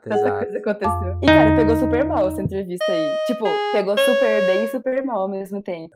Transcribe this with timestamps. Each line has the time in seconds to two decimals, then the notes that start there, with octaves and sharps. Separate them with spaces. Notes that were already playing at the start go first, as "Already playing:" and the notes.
0.12 G#4 F#5
0.84 F2 F5 D6
1.28 E2 D3 D#4
2.81 D#5
3.45 G#4
3.98 C#5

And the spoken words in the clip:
Tanta exato. coisa aconteceu. E, cara, pegou super mal essa entrevista aí. Tipo, pegou super bem e super mal ao mesmo tempo.